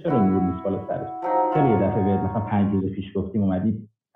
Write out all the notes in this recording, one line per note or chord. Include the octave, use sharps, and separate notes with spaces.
E4 F#4
F3 F#3 D#4
F4 F#4 C#5